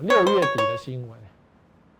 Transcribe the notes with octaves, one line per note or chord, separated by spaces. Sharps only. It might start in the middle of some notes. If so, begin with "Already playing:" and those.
C#5
C5
C#5
C#5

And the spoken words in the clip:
六月底的新闻。